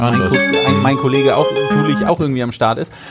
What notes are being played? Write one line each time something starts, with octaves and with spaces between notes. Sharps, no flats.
G3
C#4
A4
C#6
G#4
C5
G#4
G#3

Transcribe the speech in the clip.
mein, Ko ein, mhm. mein, Kollege auch, Dulich auch irgendwie am Start ist.